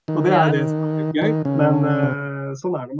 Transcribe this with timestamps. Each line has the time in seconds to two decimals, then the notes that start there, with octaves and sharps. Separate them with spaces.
0.08 D#3
1.22 D#3
1.45 C#3
2.03 C3